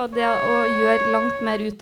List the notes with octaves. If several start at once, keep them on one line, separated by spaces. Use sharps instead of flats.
C#5